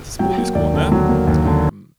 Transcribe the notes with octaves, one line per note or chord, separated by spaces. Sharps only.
F#3 G5
A#3
D#2 D5
D3
F#3
A#3
D#2
D3